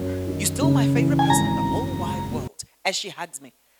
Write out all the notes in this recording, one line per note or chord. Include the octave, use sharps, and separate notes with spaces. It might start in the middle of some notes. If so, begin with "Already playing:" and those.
Already playing: F#2
D#3
C#3
E3
G#5
G#1 A#5
F#2
C#2
B2